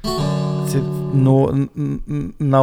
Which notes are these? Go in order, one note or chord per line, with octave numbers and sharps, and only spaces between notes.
A3 F#4
F#2 D3